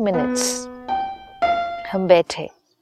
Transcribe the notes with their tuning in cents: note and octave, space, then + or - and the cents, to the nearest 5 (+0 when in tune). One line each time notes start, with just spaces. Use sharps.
B3 +15
G5 -20
F5 -25